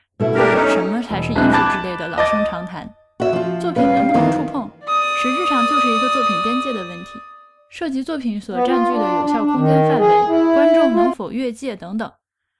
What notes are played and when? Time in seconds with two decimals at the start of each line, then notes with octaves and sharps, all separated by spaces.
0.20 B2 A3 E4
0.35 D4 G4 A#4
0.54 A3 C#4 D#4
1.11 E1
1.36 B1 G#3 C4 D4 E4 F#6
1.53 A5 B5 D6 F#6 G#6 A6
2.18 D#5 A5 D6 D#6 A6
3.20 F#4 E5
3.33 F3 F4
3.76 C#4 B4 F5
3.97 G3
4.14 F2 D#3 E3
4.85 D5 D#6
8.53 B3
8.67 F4
8.91 D4
9.23 D4
9.41 D4
9.56 D#3
9.99 G#4
10.28 E4
10.94 F4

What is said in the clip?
或者什么才是艺术之类的老生常谈。作品能不能触碰，实质上就是一个作品边界的问题，涉及作品所占据的有效空间范围、观众能否越界等等。